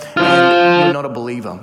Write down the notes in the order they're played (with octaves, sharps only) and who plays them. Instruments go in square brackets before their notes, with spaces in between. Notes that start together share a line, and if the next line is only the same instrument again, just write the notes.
[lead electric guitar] F4 C5 [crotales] F6